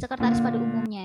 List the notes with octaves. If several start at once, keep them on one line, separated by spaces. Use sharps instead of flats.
A#2 D3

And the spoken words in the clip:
sekretaris pada umumnya